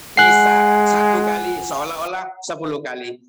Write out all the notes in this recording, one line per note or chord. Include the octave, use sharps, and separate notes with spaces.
G#3 F#5 G#5 F#6 C7